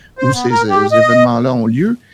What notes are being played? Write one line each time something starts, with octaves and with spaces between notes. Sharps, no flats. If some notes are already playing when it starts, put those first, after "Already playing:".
C5
B3
A#4
G4
D#5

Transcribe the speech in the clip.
où ces euh, événements-là ont lieu